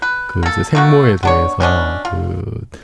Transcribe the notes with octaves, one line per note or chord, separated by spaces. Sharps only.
B4
A#3 A4
A3 A#3 F#4
B3 D4 C#5
B2 C#4 D4 D#5
F4